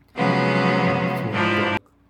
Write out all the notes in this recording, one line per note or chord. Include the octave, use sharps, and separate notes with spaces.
C3 F3 F#3 G#3 B3 C#4
G#2 F3 D4 E4